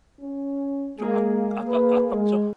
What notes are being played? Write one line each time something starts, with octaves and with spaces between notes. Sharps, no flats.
C#4
G#3 A#3 G#4
B4
G#3